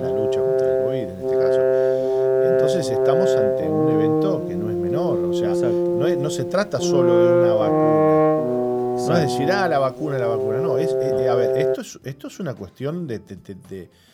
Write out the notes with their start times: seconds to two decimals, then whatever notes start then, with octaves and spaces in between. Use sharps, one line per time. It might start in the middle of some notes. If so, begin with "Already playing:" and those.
Already playing: C3
1.20 C3
2.00 C3
2.79 C3
3.60 D#3
4.39 F3
6.79 F3
7.60 D#3
8.39 B2
9.98 C3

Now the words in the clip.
la lucha contra el COVID en este caso. Entonces estamos ante un evento que no es menor, o sea, no, es- no se trata solo de una vacuna. No es decir, ah, la vacuna, la vacuna. No, es, es- No. a ver, esto es, esto es una cuestión de, de- de- de-